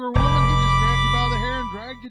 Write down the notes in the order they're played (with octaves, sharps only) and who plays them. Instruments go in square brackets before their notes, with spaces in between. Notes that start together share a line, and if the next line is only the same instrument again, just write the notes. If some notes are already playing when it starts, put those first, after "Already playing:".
[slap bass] F1 [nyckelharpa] B5 D6